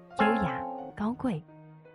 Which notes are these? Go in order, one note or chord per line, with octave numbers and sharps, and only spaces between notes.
C4 C#4 A4 F5 G#5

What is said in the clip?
优雅、高贵，